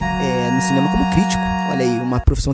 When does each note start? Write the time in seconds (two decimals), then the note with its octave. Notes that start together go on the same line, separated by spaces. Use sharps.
0.01 F#3 A#3 F#4 G#5 A#5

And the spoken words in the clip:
é, no cinema como crítico. Olha aí, uma profissão